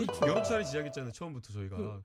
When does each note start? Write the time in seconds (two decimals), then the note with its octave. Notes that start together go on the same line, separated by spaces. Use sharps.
0.09 B4
0.22 D5
0.36 E5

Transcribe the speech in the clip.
그렇죠. 여러 차례 지적했잖아요. 처음부터 저희가.